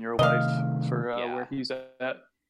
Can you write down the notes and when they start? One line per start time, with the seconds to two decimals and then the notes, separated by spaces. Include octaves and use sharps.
0.19 C3 D#3 A3 D#5 F5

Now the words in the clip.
your life for uh, Yeah. where he's at.